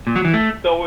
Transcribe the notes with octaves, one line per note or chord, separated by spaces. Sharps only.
A#2
F#3
E3
A3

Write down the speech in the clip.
So